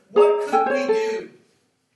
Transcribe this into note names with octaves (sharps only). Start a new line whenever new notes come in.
G#4 A#5
A4 G5 G#5
C5 C#5
A4